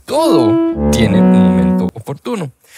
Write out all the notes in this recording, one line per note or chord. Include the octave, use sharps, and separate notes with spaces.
E4
D2
F#3 B3